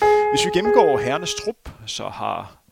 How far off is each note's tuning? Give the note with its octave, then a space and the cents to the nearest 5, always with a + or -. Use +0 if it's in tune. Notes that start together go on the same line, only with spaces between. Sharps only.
G#4 +15
G#4 -5